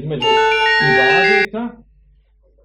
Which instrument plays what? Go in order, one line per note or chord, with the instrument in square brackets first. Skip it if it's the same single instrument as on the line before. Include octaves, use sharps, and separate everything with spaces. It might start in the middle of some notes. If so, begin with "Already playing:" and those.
[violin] A4 [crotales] F7
[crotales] F#6
D7
A#6
[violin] G4 [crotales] G#6
[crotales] G#6
E7
C7